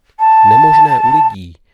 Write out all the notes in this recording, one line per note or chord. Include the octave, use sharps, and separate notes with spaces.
A5